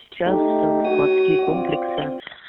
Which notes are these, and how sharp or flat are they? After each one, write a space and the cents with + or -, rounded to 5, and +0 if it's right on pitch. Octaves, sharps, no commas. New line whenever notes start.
A3 +0 D#4 +0 G4 +0
F#4 +30 C#5 +0 D#6 +0
C4 +0 F4 +0 D5 +0